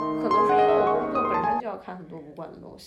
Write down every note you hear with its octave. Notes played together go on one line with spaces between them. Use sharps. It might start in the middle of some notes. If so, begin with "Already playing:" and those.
Already playing: D#3 A3 D#4 C6
D#3 G#3 C#4 G#4 C6
F#5
D#5
E5
F#5
D#2 D#3 G#3 C#6
D#6
C6
A5
G#5